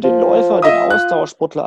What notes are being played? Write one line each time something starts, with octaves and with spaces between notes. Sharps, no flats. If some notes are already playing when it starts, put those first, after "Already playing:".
F3
F4 D#5 E5 D#6
F#6